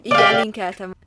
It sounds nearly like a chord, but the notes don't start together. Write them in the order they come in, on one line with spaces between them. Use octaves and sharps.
D5 F5 G4